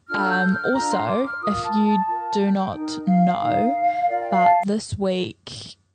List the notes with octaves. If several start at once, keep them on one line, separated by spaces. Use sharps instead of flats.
D4 F4 A4 F6
G6
F6
D4 F4 A4 A#5
C6
D6
F6
F4 A#4 D#6
A5
A5
F4 A#4 A5
G5
D#4 A#4
F5
D#4 A#4 F5
F4 A#4 D5
G5
F5
A5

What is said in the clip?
Um, also, if you do not know, but this week